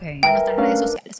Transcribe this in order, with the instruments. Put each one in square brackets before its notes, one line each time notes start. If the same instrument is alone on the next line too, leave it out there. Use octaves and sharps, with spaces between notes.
[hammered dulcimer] E3 A#4 E5 [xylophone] G5
[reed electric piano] A3 C#4 F5 [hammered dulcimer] D4